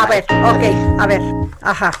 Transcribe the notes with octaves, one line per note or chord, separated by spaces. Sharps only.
A#1 C#4 D#4 G#4 A#5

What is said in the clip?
A ver, ok, a ver, ajá.